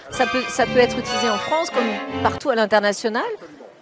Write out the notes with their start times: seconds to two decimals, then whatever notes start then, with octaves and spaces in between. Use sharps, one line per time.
0.13 B4 F5 D6 D#6 G6
0.56 A1 D2 G4 C5 G5
1.04 B4 C#5 F#5 A5 D#6 F#6
1.41 F5 A#6
1.72 G#3 C4 C#4 F4 G#4 A4
2.07 F#2 C#3 C4 A4